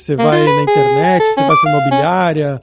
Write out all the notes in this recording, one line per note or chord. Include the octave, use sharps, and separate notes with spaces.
A#3
F4
B4
G#4
G#5
A4
C#4
D6
F5
C#4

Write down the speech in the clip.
Você vai na internet, você vai pra imobiliária?